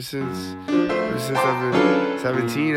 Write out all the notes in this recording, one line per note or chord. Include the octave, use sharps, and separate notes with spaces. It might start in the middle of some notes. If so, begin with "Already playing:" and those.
F#2
F3 D4
A3 C5 E5
C5 G5 A5 A#5 C6 D6
F#3 C#4 D4 F4 A4 B4
A#2